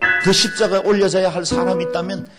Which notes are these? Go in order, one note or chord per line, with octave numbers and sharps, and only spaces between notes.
F#6 G#6 A6 B6 E7
B3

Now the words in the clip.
그 십자가에 올려져야 할 사람이 있다면